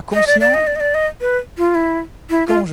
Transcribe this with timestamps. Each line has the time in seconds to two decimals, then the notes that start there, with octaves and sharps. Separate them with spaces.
0.13 D#5
0.27 D5
0.40 D5
0.54 D#5
0.67 D5
0.76 D#5
0.80 D5
0.94 D#5
1.21 B4
1.58 F4
1.75 E4
2.30 E4
2.47 F4